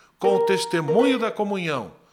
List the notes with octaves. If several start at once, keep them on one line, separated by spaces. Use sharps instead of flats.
A#4
A#4
B4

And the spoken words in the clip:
com o testemunho da comunhão,